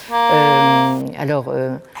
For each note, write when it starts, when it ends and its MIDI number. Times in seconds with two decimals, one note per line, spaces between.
0.11 0.95 58